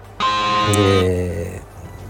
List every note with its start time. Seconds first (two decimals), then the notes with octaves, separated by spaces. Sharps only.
0.20 G#3 C5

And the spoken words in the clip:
で